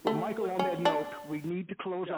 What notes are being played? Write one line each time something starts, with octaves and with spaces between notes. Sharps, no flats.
A3
C#4
D4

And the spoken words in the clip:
Well, Michael, on that note, we need to close Yeah.